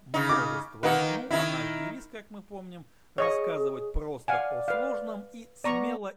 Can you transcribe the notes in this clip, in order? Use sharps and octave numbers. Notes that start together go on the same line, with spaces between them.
C#3 D#4
D6
D#3 A#3 D#4 B4 F#5
D#3 D#4 E4 E5
G#4 C#5 D#5 C#6
D5 F5 F#5 G#5
B4 F5
B3 D5 A#5 C#6